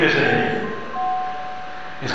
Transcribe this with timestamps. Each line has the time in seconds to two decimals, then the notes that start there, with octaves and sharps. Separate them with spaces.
0.20 G4 A4 D5 F#5 G5 A#6
0.63 C6
0.93 F#5 C6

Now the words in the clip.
میں سے نہیں اس